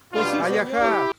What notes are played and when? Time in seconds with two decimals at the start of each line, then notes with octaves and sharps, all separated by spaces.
0.12 B2 G3 D4 F4
0.81 E4 G4